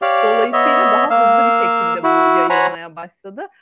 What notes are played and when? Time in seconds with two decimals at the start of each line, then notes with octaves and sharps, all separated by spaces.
0.02 G4 C#5 D5 F5
0.53 B3 C#5 D#5 E5
1.10 A#3 F5 E6
2.03 E4 F#4
2.50 C5 C#5 F#5 G#5 A#5 B5